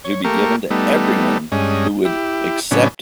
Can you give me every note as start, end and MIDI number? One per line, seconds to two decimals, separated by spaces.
0.04 0.22 73
0.24 0.56 57
0.24 0.56 58
0.24 0.56 67
0.24 0.56 70
0.24 0.56 85
0.70 1.38 55
0.70 1.38 57
0.70 1.38 59
0.70 1.38 63
1.52 1.88 43
1.52 1.88 56
1.52 1.88 61
1.52 1.88 75
2.05 2.60 64
2.05 2.60 67
2.71 2.88 45
2.71 2.88 49
2.71 2.88 54
2.71 2.88 59
2.71 2.88 61
2.71 2.88 62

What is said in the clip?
to be given to everyone who would accept